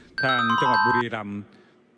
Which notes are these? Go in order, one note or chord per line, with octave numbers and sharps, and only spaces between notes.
G6
E6
D#6
C6
B5
A5
G6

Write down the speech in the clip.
ทางจังหวัดบุรีรัมย์